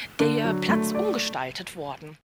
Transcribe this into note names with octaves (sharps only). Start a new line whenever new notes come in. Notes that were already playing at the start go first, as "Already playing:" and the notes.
D3
F#3
A3
D5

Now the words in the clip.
der Platz umgestaltet worden.